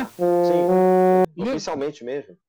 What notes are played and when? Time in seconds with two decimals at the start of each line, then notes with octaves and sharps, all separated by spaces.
0.20 F3
0.68 F#3